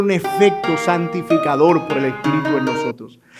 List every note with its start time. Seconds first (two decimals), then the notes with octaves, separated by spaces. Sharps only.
0.24 G4
0.64 A#3
1.30 D#5
1.69 G#5
1.90 G#3
2.24 C#3
2.45 D#4
2.67 A#4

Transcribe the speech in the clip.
un efecto santificador por el Espíritu en nosotros.